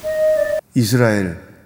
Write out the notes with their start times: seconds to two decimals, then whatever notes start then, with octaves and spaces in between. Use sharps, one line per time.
0.04 D#5
0.37 D5
0.44 D#5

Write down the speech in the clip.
이스라엘